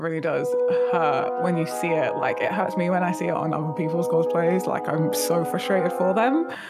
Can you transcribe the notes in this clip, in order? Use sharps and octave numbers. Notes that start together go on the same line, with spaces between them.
B4
B3
B4
B4
B3
F4
B3
B3
D#5
G#4
D#4
G#4
C5
D#4
D#5
D#4
D#4
D#4
B3
B3
B3
D#4
B3
D#4
G#4
B3
G#4
B3
D4
G#4
B3
B3
C4
F4
C4
F4
C4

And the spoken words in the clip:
really does hurt when you see it. Like it hurts me when i see it on other people's cosplays like i'm so frustrated for them.